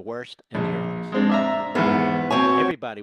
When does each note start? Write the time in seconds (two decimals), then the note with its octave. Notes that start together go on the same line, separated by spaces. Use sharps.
0.55 A#1
1.12 G#3 C4 D4
1.29 D5 E5 A#5
1.75 E2 G#2 B3
2.30 C4 F#4 C#5 G#5